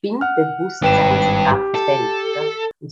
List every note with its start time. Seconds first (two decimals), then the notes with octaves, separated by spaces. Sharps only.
0.21 F#5 F6
0.82 G#1 G2 G4 B4 E7
1.51 G4
1.75 A4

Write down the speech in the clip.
Bin Bewusstseinskraftfeld. Ja? Und